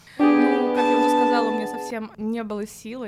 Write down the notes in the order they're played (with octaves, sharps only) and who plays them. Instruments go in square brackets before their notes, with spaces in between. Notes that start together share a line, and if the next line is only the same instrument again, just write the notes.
[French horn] B3 [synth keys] D4 G#4 [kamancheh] G4
[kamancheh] A5